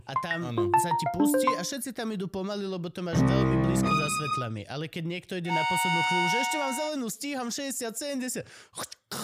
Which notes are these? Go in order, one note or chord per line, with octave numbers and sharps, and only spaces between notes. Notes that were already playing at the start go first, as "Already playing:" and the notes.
C6
A#6
F4
A5
A#5
F5
D4
C5
C6
C2
D#6
F#5 A#5